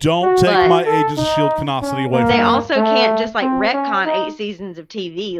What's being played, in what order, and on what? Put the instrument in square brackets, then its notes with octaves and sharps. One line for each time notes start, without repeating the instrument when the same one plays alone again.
[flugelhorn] F#4
F#4
A4
D#4
C#4
A#3
A3
C4
C#4
D#4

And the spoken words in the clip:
Don't take my Agents of Shield canosity away from They me. also can't just like retcon eight seasons of TV.